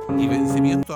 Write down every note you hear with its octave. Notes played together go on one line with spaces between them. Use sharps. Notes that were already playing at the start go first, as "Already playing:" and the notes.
Already playing: A4
C#3
C#3
C#3